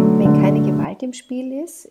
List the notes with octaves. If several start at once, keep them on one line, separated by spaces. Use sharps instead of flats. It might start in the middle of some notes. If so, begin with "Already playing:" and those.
Already playing: D3 F#3 A3
D3